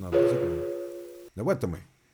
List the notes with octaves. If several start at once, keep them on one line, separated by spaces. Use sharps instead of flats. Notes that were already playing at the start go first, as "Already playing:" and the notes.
F4 G#4 B4 C#5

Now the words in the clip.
Nein, weiß ich gar nicht. Na, warte mal.